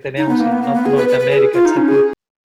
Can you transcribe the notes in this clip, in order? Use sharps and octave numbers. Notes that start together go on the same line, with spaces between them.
D#4
B3
A#3
B3
A#3
B3
G#4
B4
B4
B4
G#4
F4
D#4
C#4
G#4